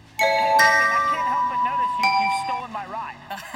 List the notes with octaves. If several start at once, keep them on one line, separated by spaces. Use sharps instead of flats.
C#5 E5 A5 C#7
D6 G6 A#6 B6
D6
B5
G5